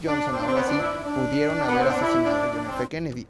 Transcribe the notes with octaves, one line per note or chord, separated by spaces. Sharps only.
D4
C4
D4
C4
B3
D4
E4
D4
B3
C4
D4
E4
D4
D4
C4